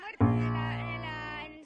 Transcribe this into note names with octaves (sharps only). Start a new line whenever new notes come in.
A#1